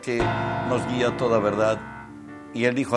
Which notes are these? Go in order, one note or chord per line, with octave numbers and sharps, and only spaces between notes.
C2 A2 C#3 E3 F3 F4 A5